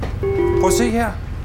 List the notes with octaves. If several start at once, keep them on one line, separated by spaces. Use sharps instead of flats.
G4
F4
G4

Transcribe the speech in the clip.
Prøv at se her.